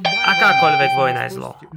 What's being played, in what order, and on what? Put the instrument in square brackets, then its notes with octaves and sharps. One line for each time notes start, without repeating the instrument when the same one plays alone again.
[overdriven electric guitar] G5